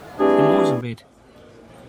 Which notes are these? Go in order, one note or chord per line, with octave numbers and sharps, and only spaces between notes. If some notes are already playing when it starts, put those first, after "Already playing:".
E3 G3 A3 C4 D4 G#4